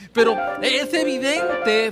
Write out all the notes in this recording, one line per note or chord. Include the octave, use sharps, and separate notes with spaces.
D4 G4 C5 A5
G5
F5
D5
D4 G4 C5
F4 A4 C5
F4 A4 C5 F5
D5
F5